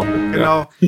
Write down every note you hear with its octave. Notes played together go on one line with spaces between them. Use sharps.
G#2 D#4